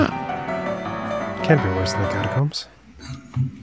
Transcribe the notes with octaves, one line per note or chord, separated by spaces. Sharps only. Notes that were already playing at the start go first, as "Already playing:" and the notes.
Already playing: E2
C3 G5
D2 F#5
F#3 E5
A2 D5
A1
A2
D5
G2 E5
F#3 E5
F#5
G2
E1 E5
E2
D5
E1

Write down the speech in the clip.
Ah. Can't be worse than the catacombs.